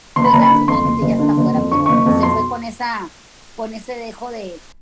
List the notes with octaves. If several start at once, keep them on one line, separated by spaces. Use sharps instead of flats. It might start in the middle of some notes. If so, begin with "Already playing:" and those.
F#1 C6
B5
F#1 A#5
B5
D3
F2 C6
F#1
F#1
D3
F#1
F2
D3 C#6
F#1 C#6
F2
B1 C6